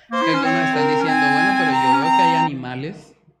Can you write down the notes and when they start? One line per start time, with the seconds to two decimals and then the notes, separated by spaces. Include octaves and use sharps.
0.11 A#3 C5
0.23 E4
0.34 C#4
0.44 C4 C#5
0.76 A#4
1.01 C#4
1.07 C4 G#5
1.71 A#5
1.93 C#4
2.03 C4 A#5